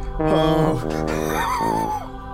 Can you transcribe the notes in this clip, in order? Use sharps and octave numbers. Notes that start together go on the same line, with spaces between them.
D#3
D#2
A1